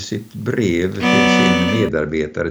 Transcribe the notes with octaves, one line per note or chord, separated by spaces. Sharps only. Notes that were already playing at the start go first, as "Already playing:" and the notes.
F#3 B3 D5